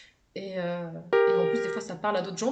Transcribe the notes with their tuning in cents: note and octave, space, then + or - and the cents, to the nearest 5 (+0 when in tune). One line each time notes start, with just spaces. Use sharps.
G4 +15 A#4 +0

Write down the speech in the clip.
Et, euh, et en plus, des fois, ça parle à d'autres gens.